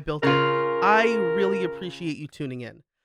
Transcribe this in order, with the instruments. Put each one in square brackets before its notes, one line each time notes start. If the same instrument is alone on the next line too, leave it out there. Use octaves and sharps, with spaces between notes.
[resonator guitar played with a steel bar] C#3 F4 [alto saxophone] A#4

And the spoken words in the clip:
Built It. I really appreciate you tuning in.